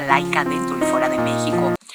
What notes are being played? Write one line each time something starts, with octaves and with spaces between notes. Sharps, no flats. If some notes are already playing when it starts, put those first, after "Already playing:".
Already playing: C#3
F3
C4
D#4
A#2
F3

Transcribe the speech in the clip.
laica dentro y fuera de México.